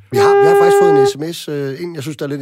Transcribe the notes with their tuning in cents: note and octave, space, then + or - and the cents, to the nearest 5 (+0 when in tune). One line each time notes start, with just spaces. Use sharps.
G4 +40